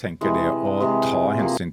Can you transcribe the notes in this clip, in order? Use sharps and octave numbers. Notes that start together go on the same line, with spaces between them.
C3 E3 G#3
C3 E3 G#3
C3 F3 A#3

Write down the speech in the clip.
tenker Det å ta hensyn